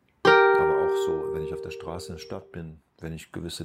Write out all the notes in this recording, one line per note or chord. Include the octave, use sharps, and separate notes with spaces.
G4 A#4